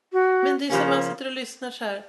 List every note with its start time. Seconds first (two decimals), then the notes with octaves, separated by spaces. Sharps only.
0.12 F#4
0.70 C#3 F3 A#3 C#4 G4
0.84 G#4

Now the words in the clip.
Men det är som man sitter och lyssnar så här.